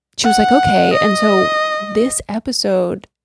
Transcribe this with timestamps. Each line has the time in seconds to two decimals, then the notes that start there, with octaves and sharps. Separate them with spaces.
0.24 F#5
0.94 D#5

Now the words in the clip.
she was like, okay. And so this episode